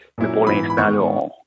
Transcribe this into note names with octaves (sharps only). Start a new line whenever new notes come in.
A#2 F#3 C#4 E4
G#2 E3 B3 E4 B5
B5
G#2 D#3 G#3 B3 C#6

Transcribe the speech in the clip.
Mais pour l'instant, là, on,